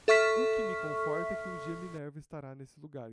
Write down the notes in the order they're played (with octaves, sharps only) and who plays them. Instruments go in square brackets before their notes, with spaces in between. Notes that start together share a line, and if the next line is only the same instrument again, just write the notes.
[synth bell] A4 E5 C#6 F6 B6